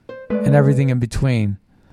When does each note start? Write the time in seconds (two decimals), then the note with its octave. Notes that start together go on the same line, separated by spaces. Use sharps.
0.09 C5
0.30 G#3 A3 B4 D5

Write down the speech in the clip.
and everything in between.